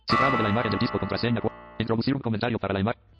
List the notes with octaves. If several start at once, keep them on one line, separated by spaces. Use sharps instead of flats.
A#1 C#6 D6 E6 B6